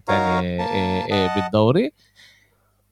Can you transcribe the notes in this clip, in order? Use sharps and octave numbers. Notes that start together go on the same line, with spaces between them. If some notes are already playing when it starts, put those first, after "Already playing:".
D#4 F#4 A#4 C#5 F5 A#5
A#3 A5
D#5 F#5 A5